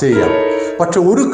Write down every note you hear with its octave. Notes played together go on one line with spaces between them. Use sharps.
D#4 E4 A4 A#4 C#5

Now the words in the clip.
ചെയ്യാം. പക്ഷെ ഒരു